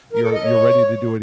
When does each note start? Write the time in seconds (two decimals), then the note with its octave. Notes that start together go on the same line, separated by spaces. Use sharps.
0.13 A#4
0.23 A4
0.34 D#5
0.44 C#5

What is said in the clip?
you're you're ready to do it